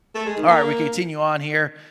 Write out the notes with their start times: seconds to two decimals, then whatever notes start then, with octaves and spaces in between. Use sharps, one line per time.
0.15 A3
0.26 G#3
0.37 D#3
0.48 A#3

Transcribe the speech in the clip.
All right, we continue on here